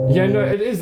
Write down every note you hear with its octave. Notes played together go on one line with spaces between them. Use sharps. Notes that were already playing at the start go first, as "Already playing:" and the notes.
Already playing: G#2 C3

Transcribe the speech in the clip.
Yeah, no, it is.